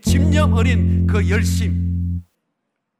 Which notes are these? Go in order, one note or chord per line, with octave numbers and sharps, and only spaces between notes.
F2 A3